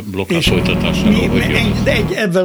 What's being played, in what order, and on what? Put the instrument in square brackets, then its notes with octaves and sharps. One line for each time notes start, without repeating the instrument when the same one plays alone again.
[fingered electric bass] D#1 A#1 F#3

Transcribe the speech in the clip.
blokkád folytatásáról, mi, hogy egy, De egy, ebben